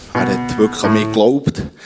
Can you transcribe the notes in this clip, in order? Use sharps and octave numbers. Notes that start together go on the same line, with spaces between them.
B2
A2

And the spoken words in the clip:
Er hat wirklich an mich geglaubt